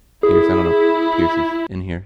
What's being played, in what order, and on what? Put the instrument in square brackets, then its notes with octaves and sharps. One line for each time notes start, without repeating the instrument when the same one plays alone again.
[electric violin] E4 [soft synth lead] G#4